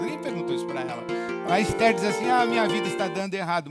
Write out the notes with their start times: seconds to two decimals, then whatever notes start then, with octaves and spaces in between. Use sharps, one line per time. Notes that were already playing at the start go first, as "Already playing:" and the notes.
Already playing: A#3 E4 F4 A4
0.08 F3
0.29 A#3
0.49 F3
0.69 E4
0.89 F3 E4
1.09 A#3 F4
1.28 F3 G4
1.48 D4 A4
1.69 G3
1.79 A#4
1.89 A#3
2.09 G3 A4
2.24 F4
2.29 D4
2.39 A#4
2.50 G3 C5
2.69 A#3 D5
2.85 G3 C5
2.99 D5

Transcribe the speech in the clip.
Ninguém perguntou isso para ela. A Esther diz assim: Ah, minha vida está dando errado.